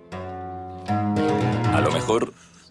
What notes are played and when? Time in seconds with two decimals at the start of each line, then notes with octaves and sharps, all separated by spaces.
0.12 F#2
0.88 G#2
1.16 D#3
1.29 C#3
1.41 B2
1.52 A#2
1.64 G#2
1.77 B2
1.90 B2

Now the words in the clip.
A lo mejor